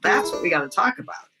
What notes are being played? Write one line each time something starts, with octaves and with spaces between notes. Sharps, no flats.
G#3
A#4
E4
D4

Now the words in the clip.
That's what we got to talk about.